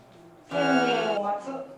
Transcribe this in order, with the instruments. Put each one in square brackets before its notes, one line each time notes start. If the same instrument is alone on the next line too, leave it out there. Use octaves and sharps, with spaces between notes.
[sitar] E2 E3 [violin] F#4 F6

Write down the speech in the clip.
天命を待つ、